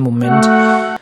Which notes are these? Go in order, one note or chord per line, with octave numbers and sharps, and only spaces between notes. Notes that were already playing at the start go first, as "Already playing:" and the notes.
A3 F#4 F#5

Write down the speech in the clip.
Moment